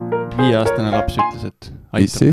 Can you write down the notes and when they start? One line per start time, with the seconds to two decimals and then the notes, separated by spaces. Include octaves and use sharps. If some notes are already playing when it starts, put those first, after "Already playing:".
Already playing: A#2 F3
0.12 A#4
0.39 G#4 C5
0.65 A#4 C#5
0.92 C#5 F5
1.19 G#5 C6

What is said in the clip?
viieaastane laps ütles, et aitab Issi?